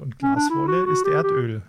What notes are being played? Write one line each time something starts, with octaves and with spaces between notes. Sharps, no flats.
C#4
D4
E4
F#4
F#4
G4
G4